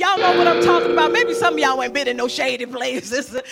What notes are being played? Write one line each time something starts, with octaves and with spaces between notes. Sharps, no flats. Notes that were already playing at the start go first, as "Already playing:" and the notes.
B2 F3 G3 A4 A#4 C#5